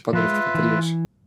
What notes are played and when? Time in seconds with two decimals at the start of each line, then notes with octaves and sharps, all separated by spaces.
0.13 F3 F4 B4 E5
0.26 G#3
0.55 E3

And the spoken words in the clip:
παντρεύτηκα, τελείωσε.